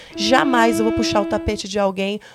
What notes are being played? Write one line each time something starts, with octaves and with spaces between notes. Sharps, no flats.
E4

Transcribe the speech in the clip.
Jamais eu vou puxar o tapete de alguém